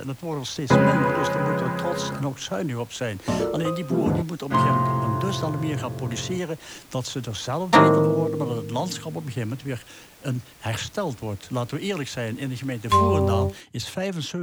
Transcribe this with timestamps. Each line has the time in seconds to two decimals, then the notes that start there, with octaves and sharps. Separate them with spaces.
0.70 F2 C#3 G#3 C4 C#4 B4
3.28 B1 A3 D5 A5 C6
3.39 F4 A4 A#4 D5
3.64 C5 D#6
3.90 C3 E3 G3 A3 A#3 F4
4.06 D#2 G#2 D3 E3 F3 D4
4.50 F2 A2 C3 D#4 A#5 C6
7.73 A2 D#3 G#3 A#3 C4 A#5
12.92 F#2 G3 C6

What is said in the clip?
En dat wordt er steeds minder. Dus daar moeten we trots en ook zuinig op zijn. Alleen die boeren die moeten op een gegeven moment op een dusdanige manier gaan produceren dat ze er zelf bij voor worden, maar dat het landschap op een gegeven moment weer een hersteld wordt. Laten we eerlijk zijn, in de gemeente Voerendaal is 75%